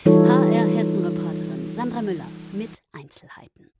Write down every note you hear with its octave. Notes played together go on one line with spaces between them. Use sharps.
E3 G3 D#4 F4 A4 C#5